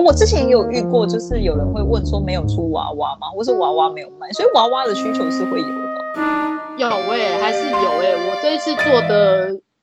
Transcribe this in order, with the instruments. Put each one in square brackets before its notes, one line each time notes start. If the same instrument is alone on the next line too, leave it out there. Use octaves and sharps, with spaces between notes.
[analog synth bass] D#2
A#3
A#3
F3
E1
F#2
C#2
D2
G#2
[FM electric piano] F#4
[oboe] D#5
[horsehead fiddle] C4
[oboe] D4 [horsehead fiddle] D#4
[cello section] A#3 G4 [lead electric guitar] D5 [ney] F5
[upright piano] C6
[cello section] G#2 E3 E5 [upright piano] D#5 A6 D7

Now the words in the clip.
我之前有遇过，就是有人会问说没有出娃娃吗？或是娃娃没有卖？所以娃娃的需求是会有的。有哎、欸，还是有哎、欸。我这一次做的